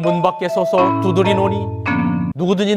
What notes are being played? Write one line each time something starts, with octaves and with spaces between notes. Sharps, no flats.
D#5 A5
E5
A2 C#4 E4 B5 C#6
F#2 A2 A4 D#5 A5 A#5
D3 F3 A#3 B3 C#4 D4